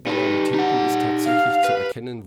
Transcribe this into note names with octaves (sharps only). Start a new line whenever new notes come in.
D#4 G4 B4 D5 A5
D#4 F#5
F5
B4